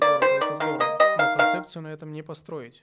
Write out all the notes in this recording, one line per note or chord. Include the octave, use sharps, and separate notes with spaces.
A#3 D5
G3 C5
D#3 D5
D#3 F5
A#3 D#5
G3 D#5
D#3 F5
D#3 F5